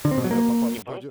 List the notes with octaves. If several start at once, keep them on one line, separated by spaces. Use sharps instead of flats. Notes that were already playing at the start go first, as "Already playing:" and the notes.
D3
C4
B2
F#3
A#3